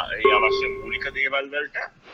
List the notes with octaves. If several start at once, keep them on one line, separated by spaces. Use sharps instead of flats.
G4